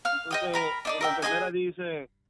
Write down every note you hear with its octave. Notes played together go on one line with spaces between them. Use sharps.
F5 F6
D#5 G5 D#6
A#4 A#5 B5
D4 D#4 D5
A#4 E5 G5
G#4 B4 D#5 G#5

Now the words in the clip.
Entonces, eh, la enfermera dice,